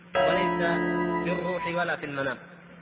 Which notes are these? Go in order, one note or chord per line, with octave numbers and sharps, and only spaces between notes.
D2 F3 D#4 E4 C#5 E5 F5 B5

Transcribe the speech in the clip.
وليس بالروح ولا في المنام.